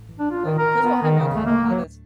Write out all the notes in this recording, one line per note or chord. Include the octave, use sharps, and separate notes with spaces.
D4
F4
D#3
A#4
B3
D#3
C#3
A3
A#3
F#3